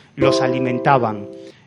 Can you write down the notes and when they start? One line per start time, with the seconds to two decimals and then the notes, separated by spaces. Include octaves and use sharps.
0.21 E4 G4 C5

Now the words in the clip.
los alimentaban.